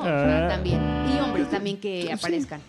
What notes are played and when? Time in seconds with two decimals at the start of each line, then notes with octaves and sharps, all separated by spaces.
0.24 D2 C4
0.69 B2 D#3 A3 B3 D4